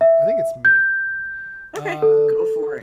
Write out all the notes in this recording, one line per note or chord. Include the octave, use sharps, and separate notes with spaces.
E5
G6
A4